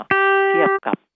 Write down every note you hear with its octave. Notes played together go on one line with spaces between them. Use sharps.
G4